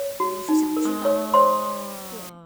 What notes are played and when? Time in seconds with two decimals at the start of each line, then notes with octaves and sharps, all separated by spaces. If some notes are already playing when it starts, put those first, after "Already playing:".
Already playing: C#5
0.20 F#4
0.49 D#4
0.77 A#4
1.05 C#5
1.34 C5 C#5 C6